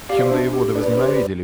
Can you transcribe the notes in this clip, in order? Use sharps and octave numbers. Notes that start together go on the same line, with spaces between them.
G4 D5 F5
C5 E5
D4
G4
D4 B4 D5
B4
G4 C5
B4 D5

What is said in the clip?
Hyundai и Воды возненавидели.